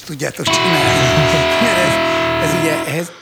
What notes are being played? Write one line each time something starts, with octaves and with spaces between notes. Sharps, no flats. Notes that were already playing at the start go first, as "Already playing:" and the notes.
E4 F#4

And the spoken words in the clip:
tudjátok csinálni. Mert ez, ez ugye, ez,